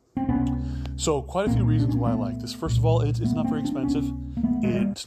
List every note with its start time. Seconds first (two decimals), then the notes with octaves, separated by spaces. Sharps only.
0.17 C4
0.28 C#2 C3 B3 C#4
1.46 C2 A#2 A#3 C4
1.80 D4
1.89 C#4
1.97 C4
2.06 A3 B3
2.65 C2 A#2
3.24 A3 B3
3.44 A#3 C4
3.65 C4 D4
3.83 C#2 C3 B3 C#4
4.37 A#3
4.43 A3 B3
4.63 G#3 A#3
4.73 G3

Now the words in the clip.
So, quite a few reasons why I like this. First of all, it's, it's not very expensive. It's